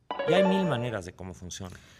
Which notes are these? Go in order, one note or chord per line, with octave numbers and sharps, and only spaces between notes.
B5
C#5
A#4
D5
A5